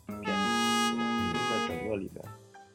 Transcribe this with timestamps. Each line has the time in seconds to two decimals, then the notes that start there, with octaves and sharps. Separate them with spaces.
0.09 G#2
0.27 G2 G#4
0.45 A#2
0.98 G#4
1.34 B2 G#4
1.51 A#3
1.70 B3